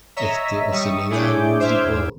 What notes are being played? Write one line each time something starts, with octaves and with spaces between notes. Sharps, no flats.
C#5 D#5 E5 A#5 E6 B6
G3 C#6 D#6
D4 E4 G#4 C#5 D6 G6
C5 E5 D6 F6 G6 G#6
E2